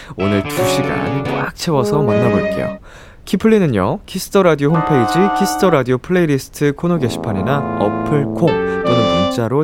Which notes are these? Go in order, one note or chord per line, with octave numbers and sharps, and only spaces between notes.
D4 E5
D3
C#3 F#3 D4
A4
D4
C#3 G#3 B3
G#3
F#2 G3 D#5
D4 D#4 C5 F#5
A1 E2
A2 F4
F#2 G4 A4
F3 C4 D5